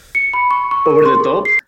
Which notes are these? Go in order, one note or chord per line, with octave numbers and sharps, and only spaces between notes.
C#7
B5
C#6
C#6
A#4
C6
G#4
C7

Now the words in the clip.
Over the top.